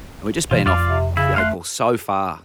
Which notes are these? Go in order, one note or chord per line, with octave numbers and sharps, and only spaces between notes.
B2 E3 F3 F4
F2 F4 D5 F5
C3
C#3 E4
A3 F5 C6 F#6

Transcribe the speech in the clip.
And we've just been off off the eight ball so far.